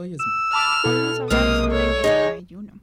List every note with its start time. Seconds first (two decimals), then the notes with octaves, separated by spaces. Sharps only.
0.20 E6
0.53 A5 B5 D6 F6
0.84 B2 E4 A4
1.30 B1 C3 G#3 A#3 D#6 F6
1.71 A4 C#5
2.04 D3 G#3 D#4 G#4 D#5